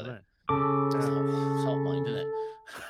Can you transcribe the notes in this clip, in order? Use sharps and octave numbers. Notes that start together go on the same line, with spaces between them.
C#3 A4 D6